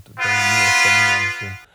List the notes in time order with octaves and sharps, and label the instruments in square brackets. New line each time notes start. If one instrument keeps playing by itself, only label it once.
[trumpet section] B3 F4